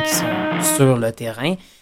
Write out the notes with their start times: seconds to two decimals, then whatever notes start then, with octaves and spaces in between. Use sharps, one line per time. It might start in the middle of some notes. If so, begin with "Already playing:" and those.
Already playing: D#4
0.12 D3 F3
0.31 F#2
0.52 D3 F3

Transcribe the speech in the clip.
qui sont sur le terrain,